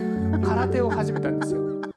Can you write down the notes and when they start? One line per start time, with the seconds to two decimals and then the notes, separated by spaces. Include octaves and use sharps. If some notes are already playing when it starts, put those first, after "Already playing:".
Already playing: F#3 A3
0.16 F#2
0.43 F#3 G3
0.70 A3
0.96 D3
1.24 D#4
1.50 G4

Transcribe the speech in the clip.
空手を始めたんですよ。